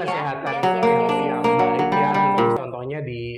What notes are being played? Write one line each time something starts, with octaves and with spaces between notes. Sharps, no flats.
C#4
D5
F#3
A#3
D4
A#3
F#3
F#3
G3
G3
A#2